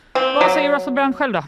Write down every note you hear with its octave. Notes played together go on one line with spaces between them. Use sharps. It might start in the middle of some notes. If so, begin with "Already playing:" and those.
C4
F#3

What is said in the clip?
Vad säger Russell Brand själv då?